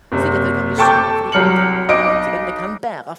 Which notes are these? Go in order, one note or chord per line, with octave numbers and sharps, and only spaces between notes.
F#1 C3
A4 G5 A5 C#6 D6 G6
C2 F#3 F6 C#7 F#7
B1 D#5 D6 D7